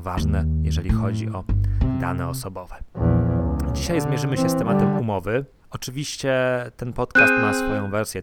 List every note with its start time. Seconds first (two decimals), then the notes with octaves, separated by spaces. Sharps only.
0.17 D#2
0.89 A2
1.49 G1
1.81 C3
2.97 A#1 E2
3.42 C#2
3.90 D3
4.36 E3 C4
4.66 D3 G3
7.15 C4 G#4 F#6 G6 D#7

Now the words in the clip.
ważne, jeżeli chodzi o dane osobowe. Dzisiaj zmierzymy się z tematem umowy. Oczywiście ten podcast ma swoją wersję